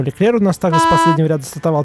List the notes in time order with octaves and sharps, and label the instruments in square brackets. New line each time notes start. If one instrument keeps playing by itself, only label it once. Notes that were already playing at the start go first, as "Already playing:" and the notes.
[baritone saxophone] E4